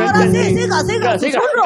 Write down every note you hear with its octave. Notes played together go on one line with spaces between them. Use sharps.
A2 F#3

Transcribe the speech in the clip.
ahora sí, entendí. siga, siga, Ya, siga, susurro.